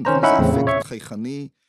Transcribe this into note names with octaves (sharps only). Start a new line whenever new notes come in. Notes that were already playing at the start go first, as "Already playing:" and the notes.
D#3 C#4 C5 A#5
C#4 D#4 E4 E5 F#5 B5
E2 A2 C#3 C4
A#2 C#3
C#5 E5 C#6